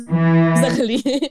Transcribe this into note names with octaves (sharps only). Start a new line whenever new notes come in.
E3